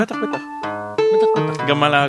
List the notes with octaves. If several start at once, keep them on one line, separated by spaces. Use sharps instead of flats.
D4
A5
G#2
A4
D#3
B2